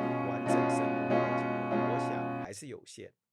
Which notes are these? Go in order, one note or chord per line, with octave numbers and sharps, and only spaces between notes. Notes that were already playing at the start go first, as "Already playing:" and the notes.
Already playing: B2 G#3 C#4 F4
B2 G#3 C#4 F4
B2 G#3 C#4 F4
B2 G#3 C#4 F4